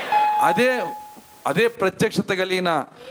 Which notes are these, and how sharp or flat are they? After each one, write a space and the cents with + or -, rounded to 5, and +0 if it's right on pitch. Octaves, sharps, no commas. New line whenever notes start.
G#5 +25